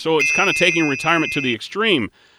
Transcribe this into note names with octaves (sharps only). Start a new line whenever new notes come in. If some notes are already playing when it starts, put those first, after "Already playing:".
C7 D#7 E7